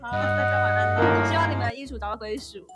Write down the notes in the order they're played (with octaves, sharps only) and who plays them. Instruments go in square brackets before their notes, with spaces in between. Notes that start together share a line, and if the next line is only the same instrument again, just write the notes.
[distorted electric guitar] G2 [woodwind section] D#5 F#5
[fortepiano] A2 D#3 [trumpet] A#3